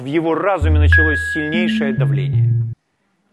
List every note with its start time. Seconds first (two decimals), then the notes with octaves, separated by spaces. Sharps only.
0.61 E2
0.92 G#6
1.54 A3
1.98 C#3
2.33 A#2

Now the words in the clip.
в его разуме началось сильнейшее давление.